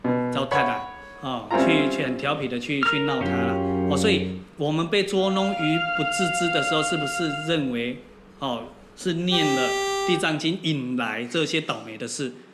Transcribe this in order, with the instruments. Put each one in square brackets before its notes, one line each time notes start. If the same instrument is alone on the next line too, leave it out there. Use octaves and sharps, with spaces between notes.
[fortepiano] B2
C#5 F#5 B5
G3 C4 C#4 E4 F4 A#5
[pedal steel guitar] A#4 F6
[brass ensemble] F#2 [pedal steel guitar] C#4 F4 G4
[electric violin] F5 F6
[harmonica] G4